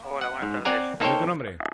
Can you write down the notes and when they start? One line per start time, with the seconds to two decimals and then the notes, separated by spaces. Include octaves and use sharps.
0.21 F#5
0.42 G#2
0.65 C4 D5 F#5 G#5 A#5
1.00 A#3 D#4 A4 C5 C#5 G5